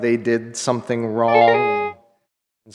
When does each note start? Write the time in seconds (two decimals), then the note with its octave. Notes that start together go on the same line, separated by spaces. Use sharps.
1.28 D5
1.34 A4
1.41 F5
1.47 A#4
1.54 G#4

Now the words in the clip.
they did something wrong, and,